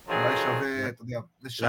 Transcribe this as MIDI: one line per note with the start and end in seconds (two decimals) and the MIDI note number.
0.09 0.60 50
0.09 0.60 51
0.09 0.60 53
0.09 0.60 54
0.09 0.60 68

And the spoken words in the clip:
אולי שווה, אתה יודע, לשנות...